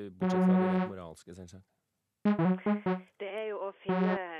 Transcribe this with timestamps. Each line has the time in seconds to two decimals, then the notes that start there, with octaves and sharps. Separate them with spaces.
0.22 F#3
2.25 G#3
2.39 E3
2.45 F#3
2.66 G#3
2.86 F#3
3.89 F#3